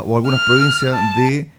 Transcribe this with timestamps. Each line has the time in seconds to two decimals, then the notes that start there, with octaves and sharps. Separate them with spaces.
0.28 F6
0.93 A5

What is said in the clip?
o algunas provincias de